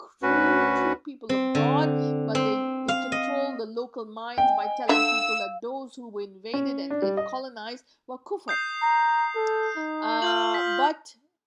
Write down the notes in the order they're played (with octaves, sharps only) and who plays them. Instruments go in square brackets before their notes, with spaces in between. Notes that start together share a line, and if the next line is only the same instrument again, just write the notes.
[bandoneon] D2 C#4 F#4 B4
[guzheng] C4
D3
C4
F5
D#5
[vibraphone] D#5 G#5 [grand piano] G5
[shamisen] D3 D4 E5 [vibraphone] F5 [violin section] E6
[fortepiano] C#4
D4
G3
D#5
[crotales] D#6 G6 C7
[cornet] A#5
A4
D#4
[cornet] F4 [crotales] F6 G6 F#7
[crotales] B6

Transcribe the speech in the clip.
true, true people of God, but they, they control the local minds by telling people that those who were invaded and, and colonized were kufr. Uh, but